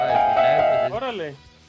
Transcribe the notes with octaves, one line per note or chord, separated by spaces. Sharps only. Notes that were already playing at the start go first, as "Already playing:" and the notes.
Already playing: D#5 E5 F#5
G#5
F5 G5
E5 F#5
D#5 F5